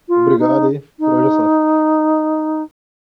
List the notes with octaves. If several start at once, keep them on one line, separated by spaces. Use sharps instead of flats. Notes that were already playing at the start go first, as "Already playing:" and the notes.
F4
D#4
D#4